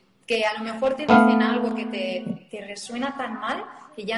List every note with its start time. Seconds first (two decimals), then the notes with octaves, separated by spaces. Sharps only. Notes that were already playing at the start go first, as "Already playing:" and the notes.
1.09 A3 B3 F5